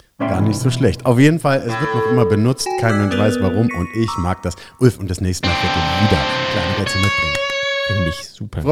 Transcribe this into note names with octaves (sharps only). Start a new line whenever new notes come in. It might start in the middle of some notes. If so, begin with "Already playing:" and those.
A2 C#4 D5 E5 G5 C6
C2 G#2 E3
B2
A2
F#4 G5 G#5
D5 D6 E6 F#6 G#6 B6
B3 A#4 B4 F#6 F7
C#6 A#6 B6 C#7 D#7
A#5 C#6 D6 E6
C4 D4
C#5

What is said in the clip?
Gar nicht so schlecht. Auf jeden Fall, es wird noch immer benutzt. Kein Mensch weiß warum und ich mag das. Ulf, und das nächste Mal, ich werde dir wieder kleine Rätsel mitbringen. Finde ich super.